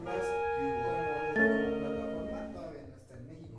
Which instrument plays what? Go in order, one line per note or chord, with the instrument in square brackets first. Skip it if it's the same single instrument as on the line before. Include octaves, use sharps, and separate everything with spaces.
[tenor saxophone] A#4 [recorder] G#5
[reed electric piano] A3 C#4 [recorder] D#5 [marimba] A6